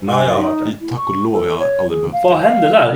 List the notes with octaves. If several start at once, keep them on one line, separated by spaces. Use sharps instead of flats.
G#5
D#4
E4
C#6
A4
C#5
G#4
F5
F5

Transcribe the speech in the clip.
Ja, jag har varit där. i- tack och lov jag har aldrig behövt Vad händer där?